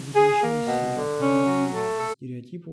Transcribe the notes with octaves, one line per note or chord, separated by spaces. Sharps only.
G#4
A#3
B2
D3
C#4
F#3
A3
A4